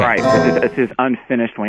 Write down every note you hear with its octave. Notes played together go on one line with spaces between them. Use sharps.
A#2
C3
A2
E2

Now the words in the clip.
Right. It's his, it's his unfinished one.